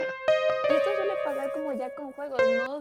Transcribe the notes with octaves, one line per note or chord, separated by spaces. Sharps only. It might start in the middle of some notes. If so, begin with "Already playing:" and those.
Already playing: C5
D#5
D#5
D5
C#5
C5